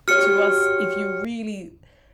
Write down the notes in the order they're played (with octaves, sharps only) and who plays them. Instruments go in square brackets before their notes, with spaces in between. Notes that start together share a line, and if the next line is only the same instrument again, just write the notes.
[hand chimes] F#4 G4 C#5 [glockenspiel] F6 C#7